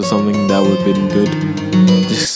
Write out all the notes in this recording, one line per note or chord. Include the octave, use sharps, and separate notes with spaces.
F3 C#5
D#2
D#2 C#5
D#2 C5
F3
D#2
D3
F3
D#3
G2
D#3
F#3
D#3 B4
D#3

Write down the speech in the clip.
or something that would have been good. Just